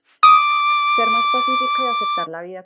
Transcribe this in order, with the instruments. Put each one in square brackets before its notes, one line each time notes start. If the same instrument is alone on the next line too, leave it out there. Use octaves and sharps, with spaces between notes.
[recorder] D6 [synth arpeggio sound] D#6